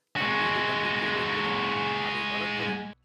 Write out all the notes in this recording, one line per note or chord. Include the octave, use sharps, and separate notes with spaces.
G#3 F#4